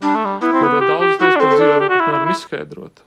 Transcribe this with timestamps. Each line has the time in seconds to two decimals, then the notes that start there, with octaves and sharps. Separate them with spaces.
0.02 G3 D4
0.14 A3
0.25 G3
0.41 B3 E4
0.53 C4
0.63 B3
0.80 G4
1.00 G4
1.19 E4 F#4
1.36 D4
1.40 C4 A4
1.50 A4
1.59 D4
1.80 G4
1.89 F#4
1.99 E4
2.12 E4
2.25 E4